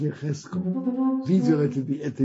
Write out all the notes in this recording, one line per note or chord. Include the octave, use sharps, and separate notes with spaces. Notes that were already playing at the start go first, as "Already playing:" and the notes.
F#3
F#3
C4
B3
C4
B3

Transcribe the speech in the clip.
Ехеску видел это, это